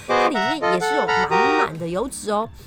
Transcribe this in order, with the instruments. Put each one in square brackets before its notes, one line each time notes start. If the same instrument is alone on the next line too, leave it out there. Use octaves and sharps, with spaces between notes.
[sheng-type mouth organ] B3 F#4 G#4 C5 D#5 D6
E5 F#5 A#5
F4 A4 D#5
A4 F#5
A4 F#5 A#5 B5 F6
F#4 G4 A#4 A#5 D#6